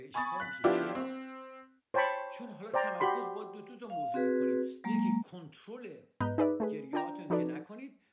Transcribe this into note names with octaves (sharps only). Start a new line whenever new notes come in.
G#5 B5 C#6 D#6 A6
F#6 B6
F3 B3 D4 E4 F4 G4
C4
C5 C#5 G5 A5 B5 C#6
C5 D5 G5 A#5
F#4 G4 B5 C6
F5
C4 F#4 G#4 B4
F#3 G#3 A#3 A#5
G#2 B3 B4 D#5 A#5 G6
D#4 G#4 B4 D5 E5
A3 G#4 B4
D4 F4 D5 G5 A#5
F3 D#4 F#4 A4 B4 D5